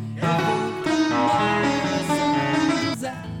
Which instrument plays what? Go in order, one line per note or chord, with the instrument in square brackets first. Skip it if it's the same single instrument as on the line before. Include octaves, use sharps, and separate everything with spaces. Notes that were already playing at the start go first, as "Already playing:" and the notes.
[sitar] E3
F#4
D#4
A#2
G#3
C#4
F#3
D4
C#3
D#4
E4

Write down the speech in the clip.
Eu vou clamar a São José,